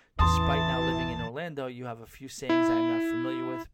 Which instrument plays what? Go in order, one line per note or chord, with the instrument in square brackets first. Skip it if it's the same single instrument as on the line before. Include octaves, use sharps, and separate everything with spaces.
[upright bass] A1 E2 [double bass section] E3 [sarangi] A5 [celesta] C6 D#6
[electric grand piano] E4